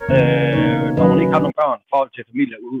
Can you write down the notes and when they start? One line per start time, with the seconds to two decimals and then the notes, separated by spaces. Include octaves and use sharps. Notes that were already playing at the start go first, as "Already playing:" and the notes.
Already playing: A#4 C#5
0.09 C#3 E3 A#3 C#4
0.52 B2 A#3 D#4 A#4 C#5
0.97 D#3 F#3 C#4 B4 D#5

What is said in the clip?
øh, når hun ikke har nogen børn, forhold til familie